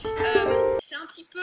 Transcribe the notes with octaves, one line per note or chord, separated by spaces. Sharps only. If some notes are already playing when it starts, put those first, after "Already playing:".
A4
A4
G4
C5
A#4